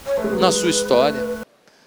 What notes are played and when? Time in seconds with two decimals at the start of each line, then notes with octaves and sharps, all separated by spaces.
0.06 C#5
0.17 A3 B4
0.24 G#3
0.33 F#3
0.40 G#3
0.91 A3